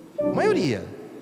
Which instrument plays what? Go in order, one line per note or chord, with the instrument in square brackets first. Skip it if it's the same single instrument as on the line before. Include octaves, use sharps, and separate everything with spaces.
[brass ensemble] C2 B2 F#3 D4 D5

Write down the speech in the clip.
maioria,